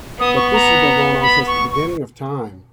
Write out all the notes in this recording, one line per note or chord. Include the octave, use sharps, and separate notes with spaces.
B3 D#6
C#6
A#5
B5
C#6
C#6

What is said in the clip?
But this has been going on since the beginning of time.